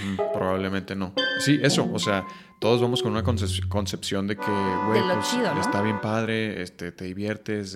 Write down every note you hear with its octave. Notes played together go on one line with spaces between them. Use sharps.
G#4 D#5 E5
C#4 C5 G6 A6
F3 F#3 A#3
C6
F#4
F#2
F#3 B3 D4 B4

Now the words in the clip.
probablemente no. Sí, eso, o sea, todos vamos con una concepción de que, güey, pues está bien padre, este, te diviertes,